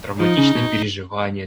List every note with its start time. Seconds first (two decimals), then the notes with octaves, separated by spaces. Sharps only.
0.19 F3 D#4
0.37 C#3
0.55 B2